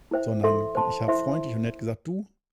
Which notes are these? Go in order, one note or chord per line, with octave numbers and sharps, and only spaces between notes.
E4 C5 E5 G5
A4 E5 C6
C5 A5 C6
E4 C5 E5 C6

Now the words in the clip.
sondern ich habe freundlich und nett gesagt, du,